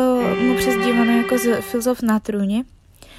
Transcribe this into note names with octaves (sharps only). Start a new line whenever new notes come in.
F#3 G4